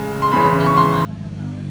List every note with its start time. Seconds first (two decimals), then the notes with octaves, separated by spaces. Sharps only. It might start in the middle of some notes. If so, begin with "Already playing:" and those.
Already playing: C#3 G#3
0.22 C6
0.32 E2 C#3 E3 B5
0.66 C#6
0.77 C6